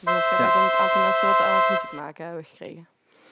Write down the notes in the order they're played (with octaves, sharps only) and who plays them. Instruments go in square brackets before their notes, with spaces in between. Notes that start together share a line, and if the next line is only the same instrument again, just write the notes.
[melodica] C5 E5 C6